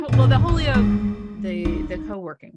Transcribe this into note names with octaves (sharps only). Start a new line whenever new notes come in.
F#2 A#2
G2
A1
G#3
D#4